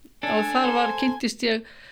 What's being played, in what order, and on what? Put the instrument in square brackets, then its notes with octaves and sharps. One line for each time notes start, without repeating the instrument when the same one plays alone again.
[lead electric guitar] D4 A4 [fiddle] G#5
[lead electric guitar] A4 C5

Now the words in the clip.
og þar var, kynntist ég